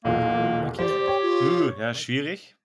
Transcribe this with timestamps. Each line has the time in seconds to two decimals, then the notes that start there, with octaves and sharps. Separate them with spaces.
0.05 B1 E2 A#2 A#3
0.79 G4 C5 D5
1.08 C#5 G5
1.23 F4